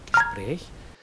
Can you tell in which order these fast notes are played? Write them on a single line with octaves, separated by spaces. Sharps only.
F6 A#5 G#6